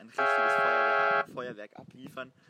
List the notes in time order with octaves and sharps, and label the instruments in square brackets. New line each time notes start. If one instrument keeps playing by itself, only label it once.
[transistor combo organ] G#4 C#5 E5 F5 G5